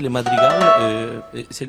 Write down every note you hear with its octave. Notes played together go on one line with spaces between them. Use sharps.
F#5
E5
D5
C#5 E5